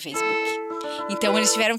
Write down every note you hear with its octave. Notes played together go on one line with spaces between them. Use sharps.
E4 A4
E4
D4
E4
E4
E4 B4
A4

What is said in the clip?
Facebook. Então eles tiveram